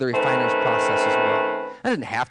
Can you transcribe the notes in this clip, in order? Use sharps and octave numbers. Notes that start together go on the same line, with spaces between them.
D#3 A3 C4 C#4 B4